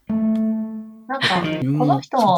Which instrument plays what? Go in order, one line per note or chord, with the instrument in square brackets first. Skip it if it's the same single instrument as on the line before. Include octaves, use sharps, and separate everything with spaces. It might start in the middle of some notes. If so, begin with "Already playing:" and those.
[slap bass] A3
F3
D#3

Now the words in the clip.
なんか、この人の。